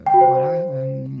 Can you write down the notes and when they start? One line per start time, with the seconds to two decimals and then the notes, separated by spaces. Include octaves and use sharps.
0.06 G5
0.14 F#4
0.21 C5